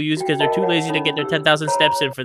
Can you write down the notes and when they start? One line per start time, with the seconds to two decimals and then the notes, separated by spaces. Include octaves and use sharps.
0.17 F#4 G5
0.40 A#4 D#5 A5 B5
0.62 C#5 F#5 G#5
0.89 C#4 D#4 A4 B5
1.19 G4 E6
1.67 C5 C#5 A#5 B5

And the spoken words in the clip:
use because they're too lazy to get their ten thousand steps in for